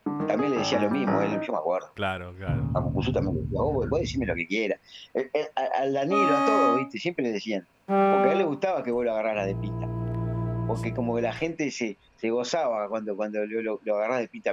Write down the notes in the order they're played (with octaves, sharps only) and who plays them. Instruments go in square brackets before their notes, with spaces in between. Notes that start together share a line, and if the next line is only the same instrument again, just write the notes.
[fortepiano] D3
D#3
G#4
G#1
G#2
G3
A1
D#4
[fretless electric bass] G#1 D2 A#2 C#3
[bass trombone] C#4 [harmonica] D#5
[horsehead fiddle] G3
[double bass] A#1 E4